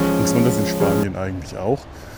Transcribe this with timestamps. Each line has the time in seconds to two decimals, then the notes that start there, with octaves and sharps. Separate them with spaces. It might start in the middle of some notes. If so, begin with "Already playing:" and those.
Already playing: F3 G#3 C#4
0.80 F3 G#3 C#4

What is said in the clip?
Muss man das in Spanien eigentlich auch?